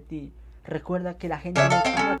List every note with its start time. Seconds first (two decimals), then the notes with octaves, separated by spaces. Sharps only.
1.56 C#3 D4 C#5 E5
1.70 A4 F5
1.85 C4 F5 G5
1.97 C#4 A4